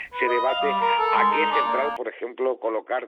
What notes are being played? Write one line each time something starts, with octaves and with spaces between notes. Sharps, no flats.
B4
D#5
F5
G3
A#4
A4
G#3
D#4
D4
A#3